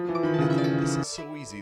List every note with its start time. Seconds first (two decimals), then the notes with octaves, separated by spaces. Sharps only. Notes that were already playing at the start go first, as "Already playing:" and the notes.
Already playing: F3
0.09 E3
0.23 D#3
0.38 C#3